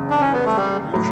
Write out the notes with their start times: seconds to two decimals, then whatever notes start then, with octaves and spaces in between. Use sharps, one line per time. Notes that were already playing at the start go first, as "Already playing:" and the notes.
Already playing: F#1 E2 C#3
0.10 D4
0.21 C#4
0.33 B3
0.45 A3
0.56 G3
0.93 A2 F#3